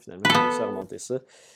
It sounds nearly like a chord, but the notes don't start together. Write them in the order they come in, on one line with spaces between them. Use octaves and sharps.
B4 A4 B3